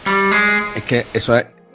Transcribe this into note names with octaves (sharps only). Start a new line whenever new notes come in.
G3
G#3